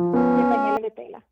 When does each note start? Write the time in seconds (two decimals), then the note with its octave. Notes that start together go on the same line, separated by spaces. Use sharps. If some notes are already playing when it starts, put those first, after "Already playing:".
Already playing: F3
0.13 B3 C#4